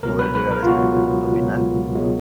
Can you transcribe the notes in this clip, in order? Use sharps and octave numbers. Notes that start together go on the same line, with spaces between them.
C#2 B2 F#3 A#4
B4
B4
A#4
F4
C#2 B2 F#3 F#4
C#2 B2 F#3
B2 F#3 G#3